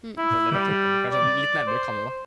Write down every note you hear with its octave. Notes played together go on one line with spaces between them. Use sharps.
E4
G3
D5
C5